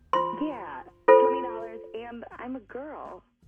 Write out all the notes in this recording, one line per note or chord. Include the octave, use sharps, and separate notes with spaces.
F4 C5 C6
F4 A4 C5